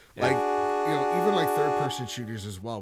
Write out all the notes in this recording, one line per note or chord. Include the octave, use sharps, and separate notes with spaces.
D4 F#4 G#4